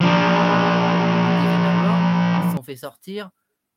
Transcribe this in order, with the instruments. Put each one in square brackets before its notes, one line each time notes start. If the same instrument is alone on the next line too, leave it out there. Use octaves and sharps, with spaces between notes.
[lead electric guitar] F3 D4